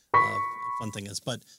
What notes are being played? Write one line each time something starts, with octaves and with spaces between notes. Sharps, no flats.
B5 C#6 B6